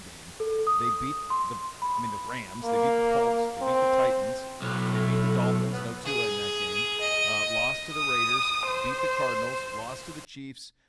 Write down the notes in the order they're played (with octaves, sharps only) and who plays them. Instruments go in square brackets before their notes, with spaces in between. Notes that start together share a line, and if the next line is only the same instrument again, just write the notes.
[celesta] A4
D#6
C6
B5
[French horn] A#3
C4
[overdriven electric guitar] B1 [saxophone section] A2
[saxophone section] B3
[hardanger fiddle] G#4
D#5
[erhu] D#6
C5